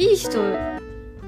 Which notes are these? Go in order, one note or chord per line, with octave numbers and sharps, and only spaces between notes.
F#3 B3 D#4 B4
A4
E5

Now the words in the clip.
いい人